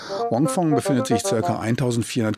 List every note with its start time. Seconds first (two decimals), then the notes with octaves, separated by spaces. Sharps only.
0.09 G3
0.19 A#3
0.45 C4
0.71 A#3
0.85 G3
0.98 C4
1.11 A#3
1.24 G3
1.42 F3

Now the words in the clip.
Wongfong befindet sich ca. 1400